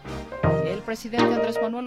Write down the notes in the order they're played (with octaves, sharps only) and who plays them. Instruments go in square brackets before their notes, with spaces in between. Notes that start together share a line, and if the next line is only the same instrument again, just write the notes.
[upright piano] C5
[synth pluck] F2 C3 D#3 [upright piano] A#4 D#5
[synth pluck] A#2 A#3 D#4 G4 [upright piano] F4 A#4
[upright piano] A#4 D#5
A#4 D#5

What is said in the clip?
El presidente Andrés Manuel